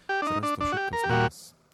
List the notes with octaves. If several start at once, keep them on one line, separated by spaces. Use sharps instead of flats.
G4
D4
D#4
D4
D4
F#4
G4
A#4
G4
A#2 G3 F#4